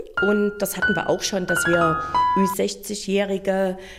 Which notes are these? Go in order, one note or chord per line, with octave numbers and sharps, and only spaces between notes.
F6
F#6
F#6
F6
G#6
F6
D#6
B5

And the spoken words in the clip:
Und das hatten wir auch schon, dass wir Ü60-Jährige